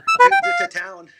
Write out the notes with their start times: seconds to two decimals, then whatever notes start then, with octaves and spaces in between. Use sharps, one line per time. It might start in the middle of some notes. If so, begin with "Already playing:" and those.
0.08 E6
0.20 B4
0.31 G5
0.43 F5